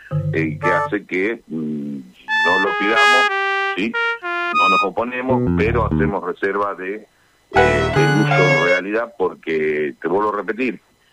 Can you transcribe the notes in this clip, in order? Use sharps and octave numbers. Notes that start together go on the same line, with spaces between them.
G2 D3 D#3
A4 D5
A5
G#4
G#4
G4
A#4
F4
D#6
B2
F2
D1
D#2
D#1 B4 E5 F#5 G#5
D3 G#4 F#6
C#5 F5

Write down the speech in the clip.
eh, que hace que mm, no lo pidamos, sí, no nos oponemos, pero hacemos reserva de eh, el uso en realidad, porque te vuelvo a repetir,